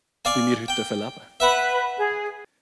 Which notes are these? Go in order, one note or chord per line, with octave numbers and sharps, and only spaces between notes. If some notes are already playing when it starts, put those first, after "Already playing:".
D5 F5 G#5
G5
B4 E5 F#5
G#4